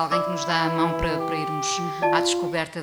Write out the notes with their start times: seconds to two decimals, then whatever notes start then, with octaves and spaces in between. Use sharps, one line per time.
0.11 E4 D5 D6 E6
0.50 E3
1.20 G4
2.02 F4 D5 D#5 A5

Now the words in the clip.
alguém que nos dá a mão para, para irmos à descoberta